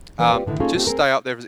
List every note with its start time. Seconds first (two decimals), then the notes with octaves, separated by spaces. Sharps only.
0.19 E3 C#4 B4
0.33 C4 D4 F4 G4 D5
0.46 A2 D3 D#3 E4
0.60 A#3 C#4 D#4 F4 G#4 A4
0.75 G3 A3 B3 C4 F4 G4
0.87 C4 G#4 A#4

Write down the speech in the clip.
Um, just stay up there.